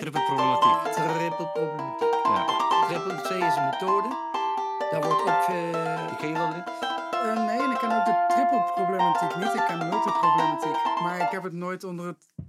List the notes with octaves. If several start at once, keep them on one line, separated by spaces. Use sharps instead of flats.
G4 G5 A#5
D5 A5 C6
E4 A5 C6
E5
A4 F5
F5 A5
D5 G5 A#5
D5
A#4
E4
A#4 G5 A#5
G5 A#5
E4 A5 C6
G5 A#5
G4 A5 C6
A#5 D6
G4 A5 C6
F5
G4 E5
F5
G4
E5 G5
E4 F5 A5
F5 A5
E4
G5 A#5
E4 A5 C6
E4 A#5 D6
G4 A5 C6
G4
D5
G4 D6
C6
A#5
C5 F5 A5
A4
A4 E5
F5
E4 E5 G5
F5
E4 F5
F5 A5
E4
F5
E4 F5
E5 G5
E4
F5
F4 E5
F4 F5
C5 F5
E5 G5
F4
F5 A5
F4
F4
C5
F4
C5 G5 A#5
F5 A5
G4
F5
G5
G4 F5
F5 A5
G4 E5 G5
F5
E4 A#5 D6
A#5 D6
E4
A5 C6
E4 G5 A#5
A#4 G5 A#5
G5 A#5
E4 A5 C6
A5 C6
D5
F5 A5
A#5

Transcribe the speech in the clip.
Triple problematiek. Triple problematiek. Ja. ja. Triple C is een methode. Daar wordt ook... Uh... Die ken je wel, Lin? Uh, nee, en ik ken ook de triple problematiek niet. Ik ken multiproblematiek. Maar ik heb het nooit onder het